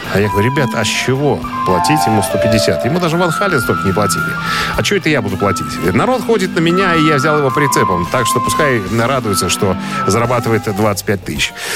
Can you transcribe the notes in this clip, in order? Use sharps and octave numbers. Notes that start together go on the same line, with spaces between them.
C4 B5
A3
C2
B3
D6
A2 C6
A5
F5
C4 G5
F5
C4 E5
D5
E5
A3
F2 F5
F3 F6
E6
B3 F6
E6
E3
E6
G2 F6
D6
F3 E6
B2
B3
E2 E6
B3
B3
G3
B3 E6
D6
E6
B2 E6
F6
C4 D6
C6
B5
A3 C6
C2
C6
B3 C6
C6
E2 D6
B3
C4 E6
G3
E2 E6
B3